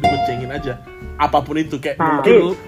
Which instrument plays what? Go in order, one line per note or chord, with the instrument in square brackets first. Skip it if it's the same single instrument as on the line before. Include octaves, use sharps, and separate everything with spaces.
[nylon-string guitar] F5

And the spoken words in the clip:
gue cengin aja. Apa pun itu, kayak Nah, mungkin lo,